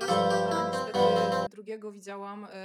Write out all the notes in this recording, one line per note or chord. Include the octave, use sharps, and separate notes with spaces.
G4
G2 F3 A4
G4
E4
C4
G2 F3 B3
C4
C4